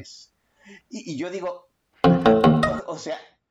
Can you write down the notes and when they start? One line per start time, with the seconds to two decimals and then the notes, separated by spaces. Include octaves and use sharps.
2.04 F2
2.26 A2
2.44 D#2
2.63 D#5